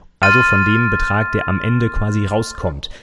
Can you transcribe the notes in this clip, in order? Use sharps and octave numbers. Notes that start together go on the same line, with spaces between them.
C6 F6 A6 D#7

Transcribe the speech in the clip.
Also von dem Betrag, der am Ende quasi rauskommt.